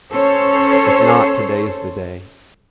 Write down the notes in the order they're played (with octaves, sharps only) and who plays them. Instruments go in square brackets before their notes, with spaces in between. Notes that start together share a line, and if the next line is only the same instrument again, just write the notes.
[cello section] C#4 A4 C5 C#5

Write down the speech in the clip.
If not, today is the day.